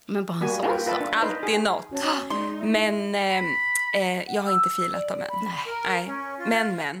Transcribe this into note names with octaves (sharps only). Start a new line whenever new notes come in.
G3 A#3 F#4 G#5
F4 G4 A#4 B4
F4 B4 E5 A5
D4
D#4 B4 C5
G#4 G5
C#4 F#4 C#5 A5
G#3 D#4 D5 C6
E4 E5
B5
F#5
E6
D5
B5
A#4
C#4
F4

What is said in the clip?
Men bara en sån sak. Alltid något. Men eh, eh, jag har inte filat dem än. Nej. Nej. Men, men.